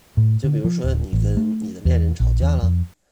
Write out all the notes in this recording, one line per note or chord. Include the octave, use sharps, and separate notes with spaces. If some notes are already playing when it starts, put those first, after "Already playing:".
A2
D3
F3
D1
A1
A3
E2
A#1
E2
F2